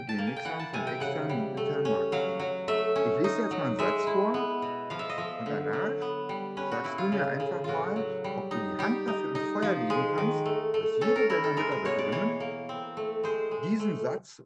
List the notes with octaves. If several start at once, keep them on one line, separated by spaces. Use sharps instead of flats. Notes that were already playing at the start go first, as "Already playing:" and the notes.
Already playing: G5
A5
A#3
G#5
G5
E3 F#5
A5
C3 G#5
G5
C#3 F#5
G3
A3
C#4
F#3 F5
F#3
A3 E5
C#4
D#4
F#3
G#3 E5
E4
B3
B2
F3 F5
E5
D#5
F3 E5
D3
F#3
B3
G3
C#4 B4
F#4
A#2 E4
F4
C#3
C#3
A2 F4 F#4
F#3
G3
D#4
G3 G4
D#4
D#4
F3
G#3
D#3
A3
A3
C#4 A4
A#4
E4 A#4
A4
G#3 A#4
A#4
B2 C#5
D5
E3 C#5
A#3
C4
A3
G#3 C5
G#3
A3